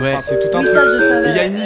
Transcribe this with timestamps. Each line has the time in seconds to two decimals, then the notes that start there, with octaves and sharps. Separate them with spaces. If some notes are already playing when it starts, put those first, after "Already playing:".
Already playing: G#6
0.27 G4 A#4 D5
0.57 G#6
0.63 F#4 A4 D5 G6
0.75 F6
0.87 F#6
0.99 E4 G#4 C#5 G6
1.11 G#6
1.23 G#6